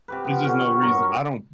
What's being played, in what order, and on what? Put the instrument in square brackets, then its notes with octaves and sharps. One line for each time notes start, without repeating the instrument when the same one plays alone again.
[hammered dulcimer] C3 G4 B4
F3 B3
D3 C#4
C#5
G2 F#3 A#4 C#6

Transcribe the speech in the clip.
There's just no reason. I don't.